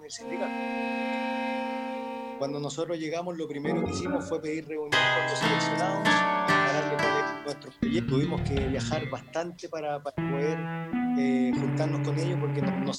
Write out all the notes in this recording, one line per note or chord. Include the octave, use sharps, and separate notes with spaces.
A#3 C4
E3 F#3 A#3 G#4
F#2 D#6
C#4 D4
C3 G#4 B4 C5 D#5
E3 A3 D#4 F5
F#3 A3 D4 C#5
D3 A3 D4 G4
E4 G4
A#3
A#2
C#3
F3
D1
G1
A#2
C3
E3
B3
C#3 D4
F#3 G3